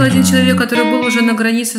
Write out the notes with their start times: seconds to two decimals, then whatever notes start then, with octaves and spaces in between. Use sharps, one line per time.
0.11 F#2
0.75 D#4
1.02 B3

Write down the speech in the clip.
один человек, который был уже на границе